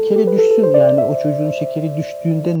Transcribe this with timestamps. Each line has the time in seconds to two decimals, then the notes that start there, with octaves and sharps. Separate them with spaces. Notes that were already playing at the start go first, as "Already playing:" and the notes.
Already playing: A4
0.16 G4
0.27 B4
0.39 A4
0.51 A4
0.63 C5
0.74 D5
0.86 D5
0.98 E5